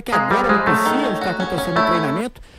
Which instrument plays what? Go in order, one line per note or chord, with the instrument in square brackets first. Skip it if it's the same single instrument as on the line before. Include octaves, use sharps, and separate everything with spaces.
[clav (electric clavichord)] G#3 [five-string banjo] A#3
[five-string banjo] F3 [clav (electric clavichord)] G3
[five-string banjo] F3 [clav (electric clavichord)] G#3
[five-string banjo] F#3 [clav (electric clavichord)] A3
[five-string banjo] D#3
C#4
F#4
C#4
C#4
[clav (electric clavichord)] A3 [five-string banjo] E4
[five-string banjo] C#4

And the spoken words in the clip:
que agora no PC, onde está acontecendo o treinamento,